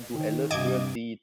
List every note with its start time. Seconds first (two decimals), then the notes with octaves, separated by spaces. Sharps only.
0.14 D#3
0.51 G2 C3 D#5 D6 G#6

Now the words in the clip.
Duelle für die